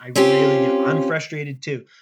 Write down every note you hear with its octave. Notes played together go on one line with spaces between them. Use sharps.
C4 C#4 F4 G4